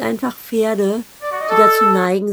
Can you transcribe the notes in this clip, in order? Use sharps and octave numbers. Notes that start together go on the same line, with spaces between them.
D5
F#4
D#5
A4